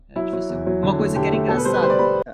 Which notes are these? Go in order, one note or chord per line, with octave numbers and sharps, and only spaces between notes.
F#3 E4
F#3
E2
F#3
D3
A3
D3 G4
A3
B2 A4
B4
G3 C5
B4
G3 C5
D5
G3 B5